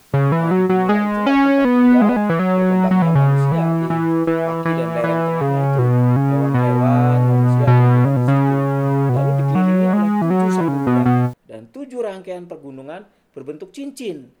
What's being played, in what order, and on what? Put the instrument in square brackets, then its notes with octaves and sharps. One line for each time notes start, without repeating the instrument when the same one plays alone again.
[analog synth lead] C#3
E3
F#3
F#3
G#3
C#4
B3
G#3
B3
G#3
E3
F#3
F#3
E3
C#3
E3
E3
E3
E3
E3
C#3
B2
C#3
B2
B2
C#3
B2
C#3
B2
C#3
F#3
G#3
E3
F#3
E3
C#3
B2
B2